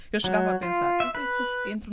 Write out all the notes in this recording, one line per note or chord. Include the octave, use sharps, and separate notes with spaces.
F#3
F4
E5
B4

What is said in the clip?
Eu chegava a pensar: então, e se eu entro